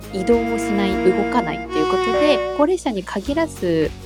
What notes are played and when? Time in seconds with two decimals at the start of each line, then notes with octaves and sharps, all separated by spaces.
0.13 A#3 E4 F5
1.68 F#4
2.14 D5